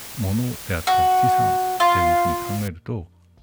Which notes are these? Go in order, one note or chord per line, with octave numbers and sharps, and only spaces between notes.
F#4
F4